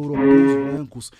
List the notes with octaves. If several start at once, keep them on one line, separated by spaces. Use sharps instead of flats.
C#3